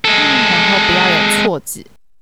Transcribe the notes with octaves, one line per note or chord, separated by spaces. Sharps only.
G#3 A4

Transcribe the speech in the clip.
嗯，然后不要有错字。